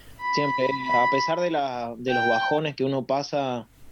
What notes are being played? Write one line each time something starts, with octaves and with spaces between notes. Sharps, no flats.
B5
B5
G5